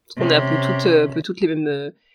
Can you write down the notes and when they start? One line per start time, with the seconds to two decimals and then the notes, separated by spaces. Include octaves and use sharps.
0.17 C3 C#4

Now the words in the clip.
qu'on est un peu toutes un peu toutes les mêmes